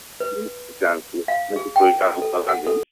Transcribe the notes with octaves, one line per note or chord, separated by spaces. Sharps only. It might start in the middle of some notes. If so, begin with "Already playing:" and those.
B4
F5
G#4
G5
A4
F#5
A4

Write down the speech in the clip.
yeni yani şu nasıl proje falan demiş.